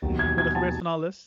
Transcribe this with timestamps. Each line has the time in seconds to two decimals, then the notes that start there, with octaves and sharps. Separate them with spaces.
0.02 E1 D#2 D#3 F#3
0.19 G#6
0.38 G#6
0.55 A5